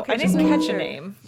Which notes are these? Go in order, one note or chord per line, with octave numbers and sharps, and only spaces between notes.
F#3
D#4
B4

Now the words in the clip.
Okay, I didn't catch sure. a name